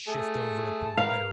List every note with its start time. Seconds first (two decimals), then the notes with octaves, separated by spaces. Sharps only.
0.08 A3 G#4 A5
0.97 A#4 B4 F5